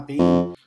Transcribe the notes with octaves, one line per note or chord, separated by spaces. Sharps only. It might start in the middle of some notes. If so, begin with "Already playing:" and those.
F2